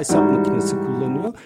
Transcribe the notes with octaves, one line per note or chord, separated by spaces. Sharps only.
G#2 E3 G3 D#4 F#4